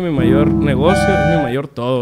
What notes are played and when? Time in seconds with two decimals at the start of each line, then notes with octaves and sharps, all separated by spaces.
0.18 D2 G#2 E3 E4
0.88 D5 F#5 G5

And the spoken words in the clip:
Mi mayor negocio. Es mi mayor todo.